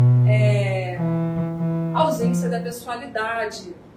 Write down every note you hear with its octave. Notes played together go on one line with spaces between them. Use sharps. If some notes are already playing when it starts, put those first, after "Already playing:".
Already playing: B2
E3
E3
F3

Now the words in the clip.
É, ausência da pessoalidade.